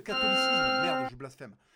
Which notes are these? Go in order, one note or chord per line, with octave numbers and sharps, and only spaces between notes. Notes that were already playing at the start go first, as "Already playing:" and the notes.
C4 F6